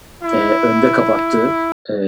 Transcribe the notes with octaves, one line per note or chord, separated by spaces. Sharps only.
E4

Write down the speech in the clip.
e, önde kapattı e,